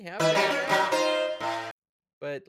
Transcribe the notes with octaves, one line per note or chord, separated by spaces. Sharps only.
D#3 E4 B4
F#3 G3 C#4
C#4
A#2 C#3 F#3
D#4 F4 C5
A2